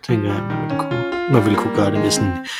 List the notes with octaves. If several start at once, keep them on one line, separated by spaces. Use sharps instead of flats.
F3
G3
D#3
C#4
F4
F4
G3
A#3
D#3
G#3
C4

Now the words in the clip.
tænker jeg, man ville kunne, man ville kunne gøre det med sådan